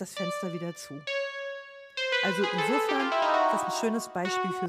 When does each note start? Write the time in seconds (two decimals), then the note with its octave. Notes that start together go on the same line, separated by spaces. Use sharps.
0.17 D5
1.07 C#5
1.97 C5
2.12 B4
2.43 G#4
2.58 A4
2.73 A4
2.89 G4
3.00 F4
3.12 E4
3.22 D#4
3.34 F#4
4.25 F#4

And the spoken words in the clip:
das Fenster wieder zu. Also insofern ist das ein schönes Beispiel für